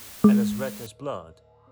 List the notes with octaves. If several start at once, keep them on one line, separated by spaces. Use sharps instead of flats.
G#3